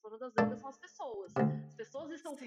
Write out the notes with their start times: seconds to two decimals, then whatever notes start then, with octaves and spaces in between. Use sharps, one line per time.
0.38 A#3 D4 A4 D5
1.37 D2 C3